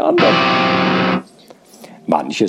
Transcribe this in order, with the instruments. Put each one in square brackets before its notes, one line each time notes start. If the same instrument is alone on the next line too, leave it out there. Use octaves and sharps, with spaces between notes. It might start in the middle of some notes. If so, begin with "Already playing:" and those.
[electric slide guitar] F#3 C4 C#4 E4 G4 D5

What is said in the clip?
anderen. Manche